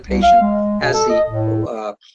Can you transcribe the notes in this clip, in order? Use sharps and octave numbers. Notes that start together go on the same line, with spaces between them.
C2
F5
G#3
B2
A4
D#5
A2